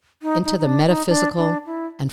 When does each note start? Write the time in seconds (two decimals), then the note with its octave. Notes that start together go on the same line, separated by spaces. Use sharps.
0.22 D#4
0.44 D#4
0.58 D#4
0.66 D4
0.87 D#4
1.08 D4
1.38 D4
1.66 E4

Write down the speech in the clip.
into the metaphysical, and